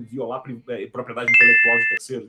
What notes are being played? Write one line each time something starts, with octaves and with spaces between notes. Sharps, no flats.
C7
E7
A6